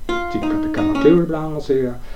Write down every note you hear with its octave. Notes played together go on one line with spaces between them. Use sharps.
F4
D#4
D#4
C#4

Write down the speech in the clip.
tycka att det kan vara kul ibland att se